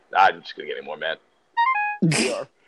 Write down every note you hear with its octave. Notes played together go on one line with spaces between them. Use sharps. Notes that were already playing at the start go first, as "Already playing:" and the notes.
A#5
C6
G#5